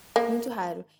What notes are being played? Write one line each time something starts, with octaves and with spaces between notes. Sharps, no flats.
A#3